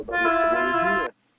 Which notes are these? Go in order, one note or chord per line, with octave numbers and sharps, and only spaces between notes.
F4
E4
F4
E4
F4